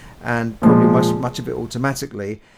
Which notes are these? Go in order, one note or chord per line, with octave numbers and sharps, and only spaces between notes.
A#2 F3 G#3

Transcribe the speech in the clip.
and probably much much of it automatically.